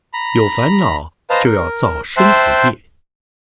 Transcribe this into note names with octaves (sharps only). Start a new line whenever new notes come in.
A#5 B5
B4 C5 D#5 F5 A5 A#5
A#4
C5 E5 G5 A5 C6 F#6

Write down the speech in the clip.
有烦恼就要造生死业，